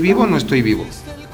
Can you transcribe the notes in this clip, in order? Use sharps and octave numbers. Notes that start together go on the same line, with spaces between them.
G#3 A3 F4 G4